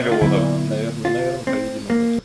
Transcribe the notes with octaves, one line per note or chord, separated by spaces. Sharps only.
F4
D3 F#3 B3 E4
F4
C4
A#3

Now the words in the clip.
миллионов. Да, наверное, наверное, по-видимому, это